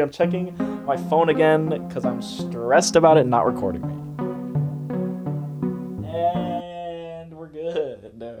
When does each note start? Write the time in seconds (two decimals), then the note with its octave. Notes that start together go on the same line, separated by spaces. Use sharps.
0.23 F3
0.60 G#3 C4
0.95 F3
1.31 G#3 C4
1.67 F3
2.04 G#3 C4
2.39 F3
2.74 G#3 C4
3.11 D3
3.46 F#3 B3
3.83 D3
4.19 F#3 B3
4.55 D3
4.90 F#3 B3
5.26 D3
5.63 F#3 B3
5.98 G#2
6.35 F3 A#3 D4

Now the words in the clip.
I'm checking my phone again because I'm stressed about it not recording me. And we're good.